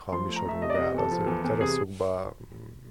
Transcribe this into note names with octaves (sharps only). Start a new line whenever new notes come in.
F3 C6
A3
A#5
A3 E5
C3 D#5
D5
C3 D#5
E2 A4
F3
E2
E2
C3 G#4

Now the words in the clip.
ha a mi sorunk beáll az ő teraszukba,